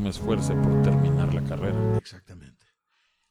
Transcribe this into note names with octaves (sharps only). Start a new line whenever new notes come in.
E2 C#3 G#3
A1 A2 F#3 A3